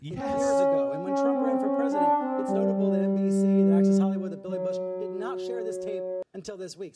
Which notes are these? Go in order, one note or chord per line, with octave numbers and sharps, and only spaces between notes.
C4
C#4
C#4
C4
C#4
D4
C4
G3
G3
F#3